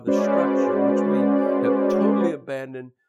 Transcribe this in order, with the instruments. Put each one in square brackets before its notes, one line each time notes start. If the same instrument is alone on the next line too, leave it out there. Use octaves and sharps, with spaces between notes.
[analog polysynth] G#3 C#4 F#4 B4 C5 D5